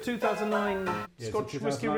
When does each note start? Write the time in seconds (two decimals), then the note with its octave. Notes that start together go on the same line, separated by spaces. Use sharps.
0.22 B4 C5 E5 F5 G#5
0.51 D5 E5 F#5 B5 F6 G6
0.67 A#5
0.86 A#1 G#2 A5 E6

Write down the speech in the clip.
the 2009 Yeah, Scotch whiskey 2009?